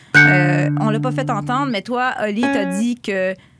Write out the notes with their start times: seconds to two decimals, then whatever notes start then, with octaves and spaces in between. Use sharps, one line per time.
0.15 D3 F#6 G6 C#7
2.43 C#4